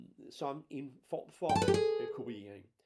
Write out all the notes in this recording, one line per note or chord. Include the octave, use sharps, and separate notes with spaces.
G5
A5
B4
G4
G#4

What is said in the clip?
som en form for øh, kopiering.